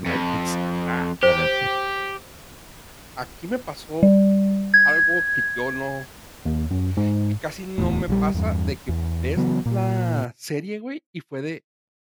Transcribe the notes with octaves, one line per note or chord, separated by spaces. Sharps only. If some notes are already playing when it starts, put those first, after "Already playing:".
F2
G4 C5
G3
G#6
D#2
F#2
G#2
D1 E2 A2
A#1 F3 G3
E2 G2
E2
C#3 E3 F#3 B3
A#2